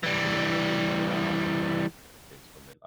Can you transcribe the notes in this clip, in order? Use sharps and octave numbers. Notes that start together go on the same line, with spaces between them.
E3 G3